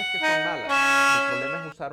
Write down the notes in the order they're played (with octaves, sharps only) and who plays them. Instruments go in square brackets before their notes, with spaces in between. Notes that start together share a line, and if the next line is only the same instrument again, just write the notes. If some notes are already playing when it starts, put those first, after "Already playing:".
Already playing: [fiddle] F#5
[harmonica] D#4
[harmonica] C#4 [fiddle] E5